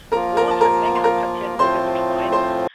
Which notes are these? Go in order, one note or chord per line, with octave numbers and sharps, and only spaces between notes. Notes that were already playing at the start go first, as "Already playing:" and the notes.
F3 A#3 F4 A#4 A#5
A#4 A#5
A5
A#4 A#5
A#5
C6
A#4 A#5
A2 F3 A3 C4 F4 C5 C6
C5 C6